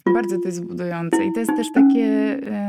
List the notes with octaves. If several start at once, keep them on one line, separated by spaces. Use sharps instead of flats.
F4
E4
D#4
C#4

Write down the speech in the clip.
Bardzo to jest budujące i to jest też takie,